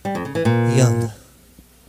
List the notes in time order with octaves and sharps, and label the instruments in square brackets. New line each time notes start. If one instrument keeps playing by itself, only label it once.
[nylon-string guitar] G3
F2
C#3
E3
A#2